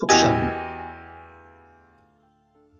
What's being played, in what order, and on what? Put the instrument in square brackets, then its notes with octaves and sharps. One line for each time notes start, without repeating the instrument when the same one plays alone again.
[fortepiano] E2 E3 F#4 G4 D#5 G#5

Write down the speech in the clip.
potrzebne.